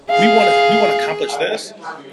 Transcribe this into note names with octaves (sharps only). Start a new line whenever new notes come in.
G#4 F5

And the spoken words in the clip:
we want to we want to accomplish this.